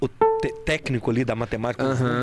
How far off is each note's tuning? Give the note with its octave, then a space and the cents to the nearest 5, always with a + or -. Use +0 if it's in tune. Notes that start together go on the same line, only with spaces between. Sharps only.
A4 +15